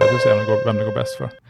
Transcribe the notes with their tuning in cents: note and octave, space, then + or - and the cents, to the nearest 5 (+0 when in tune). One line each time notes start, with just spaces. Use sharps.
C5 +15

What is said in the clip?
det, så vi ser om det går, vem det går bäst för.